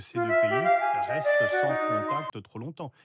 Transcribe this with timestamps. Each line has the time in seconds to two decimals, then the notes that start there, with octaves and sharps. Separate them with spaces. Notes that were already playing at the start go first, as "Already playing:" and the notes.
0.14 F4
0.28 E5
0.50 G4
0.64 F5
0.80 G#5
1.08 D#5
1.24 D5
1.52 F#4
1.68 D#4
2.08 C6